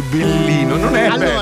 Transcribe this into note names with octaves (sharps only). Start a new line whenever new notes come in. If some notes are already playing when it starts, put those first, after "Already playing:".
D#3 E3 G3 G4